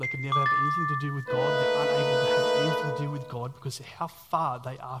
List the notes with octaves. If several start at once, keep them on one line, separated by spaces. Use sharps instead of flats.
C7
D6
A6
A3 A#3 D#4 B4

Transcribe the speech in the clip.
They can never have anything to do with God. They're unable to have anything to do with God because of how far they are